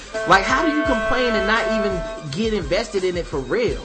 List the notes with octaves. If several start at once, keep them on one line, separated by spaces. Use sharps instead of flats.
A3 E5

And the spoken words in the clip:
Like, how do you complain and not even get invested in it for real?